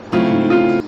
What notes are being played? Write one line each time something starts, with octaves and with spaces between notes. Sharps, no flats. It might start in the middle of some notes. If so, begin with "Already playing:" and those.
C#3 F#3 A3 C4 E4 F4
F4